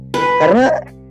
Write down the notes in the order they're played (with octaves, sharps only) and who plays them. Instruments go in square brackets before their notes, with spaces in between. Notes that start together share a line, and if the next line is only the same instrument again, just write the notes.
[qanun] B4